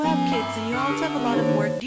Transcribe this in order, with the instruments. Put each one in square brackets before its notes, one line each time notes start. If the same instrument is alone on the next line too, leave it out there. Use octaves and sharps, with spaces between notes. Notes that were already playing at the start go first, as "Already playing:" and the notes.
[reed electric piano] F3 B3 C#4 [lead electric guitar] A#4 G#5
[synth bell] E5 A#5 E6 [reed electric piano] B5
[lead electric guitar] D3 [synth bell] C#6 F6 C#7
[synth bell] G4
[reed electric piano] B3 A#4
[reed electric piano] D#3 A#3 [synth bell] D#4 C5 C#5